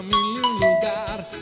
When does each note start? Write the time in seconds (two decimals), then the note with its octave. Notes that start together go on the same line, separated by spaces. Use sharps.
0.13 C#6
0.44 B5
0.62 E5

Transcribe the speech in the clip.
mil y un lugar